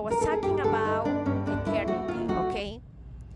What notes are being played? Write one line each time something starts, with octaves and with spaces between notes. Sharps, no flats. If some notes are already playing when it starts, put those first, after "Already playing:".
A#4
A4
G#4
G2 G4
D3 A4
G2 D#4
D3 D4
G2 C#4
D3 D4
A3 E4
A3 F#4
D#2 F4
A3 F#4